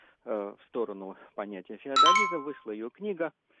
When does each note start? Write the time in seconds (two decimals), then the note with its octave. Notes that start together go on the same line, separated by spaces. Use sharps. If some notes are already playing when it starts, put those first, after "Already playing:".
1.96 E6
2.06 C6
2.15 C#7